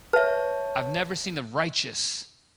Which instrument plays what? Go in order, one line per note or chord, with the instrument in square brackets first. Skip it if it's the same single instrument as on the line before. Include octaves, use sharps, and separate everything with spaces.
[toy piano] B4 E5 [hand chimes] C#5 A5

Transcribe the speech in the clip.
I've never seen the righteous